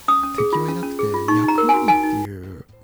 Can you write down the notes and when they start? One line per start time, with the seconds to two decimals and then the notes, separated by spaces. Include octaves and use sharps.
0.08 C#4 D#6
0.23 C#4
0.38 G#4
0.53 F4
0.68 C#4
0.83 C#4
0.99 G#4
1.14 F4
1.28 D#4 C#6
1.44 D#4 A#5
1.58 A#4
1.69 G#5
1.74 F#4
1.88 D#4 G#5
2.03 D#4